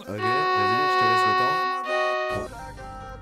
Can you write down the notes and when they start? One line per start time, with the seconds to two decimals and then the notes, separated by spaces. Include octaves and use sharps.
0.20 F#4
1.85 F#4 D#5